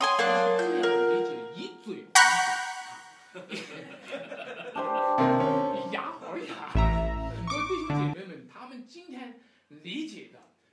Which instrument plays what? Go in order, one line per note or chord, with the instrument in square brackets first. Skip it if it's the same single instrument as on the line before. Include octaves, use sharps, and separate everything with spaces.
[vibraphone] C#5 F#5 [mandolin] G#5 C6 D#6
[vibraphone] F#3 A#4 C#5 [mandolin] A#3 D4 F#6
[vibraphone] F4 F#5 [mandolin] G6
[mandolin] A#4
[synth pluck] F#5 A#5 B5 C#6 F#6 G6
[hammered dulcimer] D4 G4 C5
[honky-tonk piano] C3 D#3 A#3
C#4
[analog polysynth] A1 E5 A#5
C#6 D6
D3